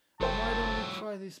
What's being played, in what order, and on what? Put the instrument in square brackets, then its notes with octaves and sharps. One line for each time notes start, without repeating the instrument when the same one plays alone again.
[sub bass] F#1 [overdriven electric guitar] F#3 E4 [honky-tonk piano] A4 C5 G5 [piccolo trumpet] A5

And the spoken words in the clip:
and why don't we try this